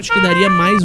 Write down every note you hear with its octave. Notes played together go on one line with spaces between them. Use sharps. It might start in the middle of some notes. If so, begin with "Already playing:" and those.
A#4
C5
D5